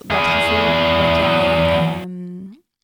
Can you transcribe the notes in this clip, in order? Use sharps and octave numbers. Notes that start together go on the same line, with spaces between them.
E2 G#4